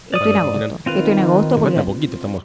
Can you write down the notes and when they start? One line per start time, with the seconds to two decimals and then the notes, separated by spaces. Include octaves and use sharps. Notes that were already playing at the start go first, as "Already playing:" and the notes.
0.14 D5 D#6
0.86 D#3 C4 F4 B4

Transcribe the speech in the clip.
Esto en agosto. quieran. Esto en agosto Que porque falta poquito, estamos